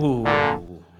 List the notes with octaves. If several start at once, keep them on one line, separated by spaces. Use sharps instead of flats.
A#2 D3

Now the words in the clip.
Oh.